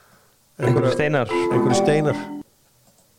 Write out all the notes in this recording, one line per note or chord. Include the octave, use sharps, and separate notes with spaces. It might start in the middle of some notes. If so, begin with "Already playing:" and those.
B3 F4 F#4 A#4 C#5
C5
C4 F4 A4
E3 G#3 B3 C4 F4 F#4
F#4 G4 D5 F#5 G5
D4